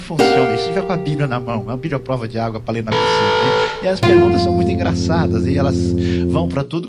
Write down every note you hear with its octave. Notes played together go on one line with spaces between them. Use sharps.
G4 A#4 F5 F#5
A4 B4
F2 G#2 A3 F4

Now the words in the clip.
funciona? E se tiver com a Bíblia na mão, a Bíblia prova de água para ler na piscina. E, e as perguntas são muito engraçadas e elas vão para tudo